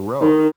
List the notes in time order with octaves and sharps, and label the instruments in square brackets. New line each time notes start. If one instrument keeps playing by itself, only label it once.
[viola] D#3